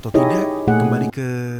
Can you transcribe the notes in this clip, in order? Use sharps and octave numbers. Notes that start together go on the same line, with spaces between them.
D#4 E4 G4 G#4 C#5 D#5
A#2 A3 G#4 F#5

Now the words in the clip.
atau tidak, kembali ke